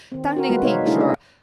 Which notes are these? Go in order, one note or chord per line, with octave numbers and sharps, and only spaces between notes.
D#3 C4
F#4 A#4
G3 G#3 B3 F4 F#4 B4
C3 D#4 B4 C#5 E5 F5
D3 A3 D4 E4 G#4 F5
A3 C#4 D4 G#4 D#5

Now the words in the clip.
当时那个电影是。